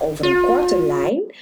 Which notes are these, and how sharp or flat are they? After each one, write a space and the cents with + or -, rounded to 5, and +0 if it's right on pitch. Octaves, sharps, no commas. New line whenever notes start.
F4 +40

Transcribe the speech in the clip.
over een korte lijn.